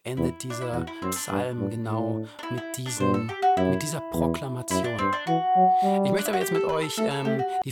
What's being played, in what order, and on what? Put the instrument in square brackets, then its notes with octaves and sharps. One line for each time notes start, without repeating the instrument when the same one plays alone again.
[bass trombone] E2 [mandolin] E4
[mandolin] D4
E4
[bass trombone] E2 [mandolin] F#4
[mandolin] E4
[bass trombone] F#2 [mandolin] C4
[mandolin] D4
[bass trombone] G2
G2
A2
[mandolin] D4
E4
E4
D4
[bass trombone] G2 [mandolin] C5
[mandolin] A4
G4
F#4
[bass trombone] F#2 [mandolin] E4
[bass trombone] E2
[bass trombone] F#2 [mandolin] E4
[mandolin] D4
[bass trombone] G2 [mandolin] C4
[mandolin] D4
[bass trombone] E3 [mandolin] F#4
[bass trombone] F#3
G3
[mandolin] D4
E4
F#4
G4
A4
B4
A4
[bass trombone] A3 [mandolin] A4
[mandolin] A4
[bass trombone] A3 [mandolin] G4
[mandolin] F#4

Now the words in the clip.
endet dieser Psalm genau mit, diesen, mit dieser Proklamation. Ich möchte aber jetzt mit euch ähm, die